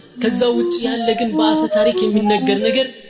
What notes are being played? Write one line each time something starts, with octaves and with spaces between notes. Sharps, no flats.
B3
F4
C4
F5
F5
D#4
D#5
F#4
A3
G#5
C4
C5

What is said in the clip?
ከዛ ውጭ ያለ ግን በአፈ ታሪክ የሚነገር ነገር